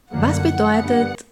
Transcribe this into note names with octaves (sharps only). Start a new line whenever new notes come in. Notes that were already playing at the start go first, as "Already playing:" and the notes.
F#2 D3 F3 A#3 F#5
G2 D3 G3 B3